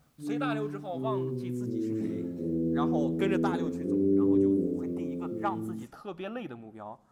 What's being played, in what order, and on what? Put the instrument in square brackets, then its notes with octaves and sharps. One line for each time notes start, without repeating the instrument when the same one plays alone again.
[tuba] D3
C3
B2
A2
F2
E2
E2
F2
G2
G2
F2
A2